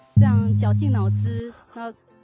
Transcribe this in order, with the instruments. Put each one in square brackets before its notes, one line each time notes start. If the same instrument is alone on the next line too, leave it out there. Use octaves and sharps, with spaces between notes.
[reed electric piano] G#2